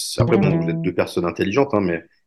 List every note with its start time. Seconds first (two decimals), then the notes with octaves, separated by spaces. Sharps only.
0.20 A#2
0.27 E3
0.35 G3
0.43 D3
0.50 E3